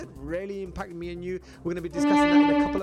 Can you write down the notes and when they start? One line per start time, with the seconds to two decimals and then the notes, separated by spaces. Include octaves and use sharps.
1.99 D4